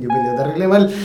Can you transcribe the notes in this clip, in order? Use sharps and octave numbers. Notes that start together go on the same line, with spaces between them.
G#5